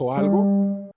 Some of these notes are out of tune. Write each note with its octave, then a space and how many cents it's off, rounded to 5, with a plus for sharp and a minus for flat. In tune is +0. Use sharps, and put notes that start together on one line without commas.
G3 +25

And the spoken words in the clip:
o algo,